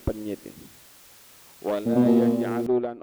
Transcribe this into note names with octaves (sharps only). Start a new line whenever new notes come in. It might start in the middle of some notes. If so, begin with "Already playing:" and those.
A#2
B2
A#2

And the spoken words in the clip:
penyit wala yaj'alulan